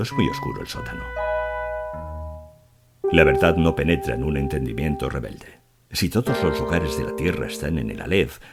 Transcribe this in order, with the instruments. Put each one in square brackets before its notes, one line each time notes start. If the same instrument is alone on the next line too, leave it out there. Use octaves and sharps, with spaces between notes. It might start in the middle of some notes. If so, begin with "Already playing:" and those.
[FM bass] C#3 [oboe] B5
[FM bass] A#1 [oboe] B4
[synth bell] D#5 G#5 B5
[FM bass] D#2
[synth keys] G4 G5
[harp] A3 G4 A#4 C5 D5 G5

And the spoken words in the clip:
es muy oscuro el sótano. La verdad no penetra en un entendimiento rebelde. Si todos los lugares de la tierra están en el Aleph,